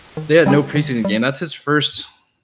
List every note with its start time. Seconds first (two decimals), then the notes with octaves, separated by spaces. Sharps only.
0.17 D#3
0.46 G3 C4 E4 G#4
0.76 D#3
1.05 G3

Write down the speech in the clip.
they had no preseason game. That's his first